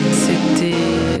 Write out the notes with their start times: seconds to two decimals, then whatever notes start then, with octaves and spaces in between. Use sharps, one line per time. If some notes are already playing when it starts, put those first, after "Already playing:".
Already playing: D3 F3 G#3 C4 D#4
0.71 E2 B2 F#3 A#3 C#4